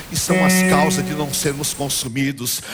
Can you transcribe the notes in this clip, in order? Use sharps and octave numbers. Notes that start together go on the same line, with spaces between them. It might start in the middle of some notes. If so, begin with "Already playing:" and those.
F#3